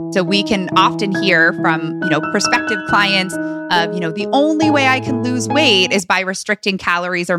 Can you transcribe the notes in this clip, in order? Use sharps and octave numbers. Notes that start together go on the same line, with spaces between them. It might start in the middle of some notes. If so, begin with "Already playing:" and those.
Already playing: E3
D#4
E3
E3 G#6
E3
D#4 F#6
E6
D#4 E6
G#6
F#6
E3 F#6
D#4
G#3
G#3
A2 G#5
A2
B3 G#5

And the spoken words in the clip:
So, we can often hear from, you know, prospective clients of, you know, the only way I can lose weight is by restricting calories or